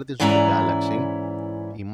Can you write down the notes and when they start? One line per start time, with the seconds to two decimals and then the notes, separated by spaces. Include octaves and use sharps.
0.20 G#2 E3 C#4 E4 D5 A#5